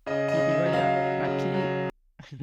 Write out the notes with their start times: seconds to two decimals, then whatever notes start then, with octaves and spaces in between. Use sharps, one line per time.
0.06 C#3 D#5
0.28 D#5
0.37 C#3
0.50 E5
0.66 F#3
0.73 F5
0.96 F#3
1.24 C#3
1.54 F#3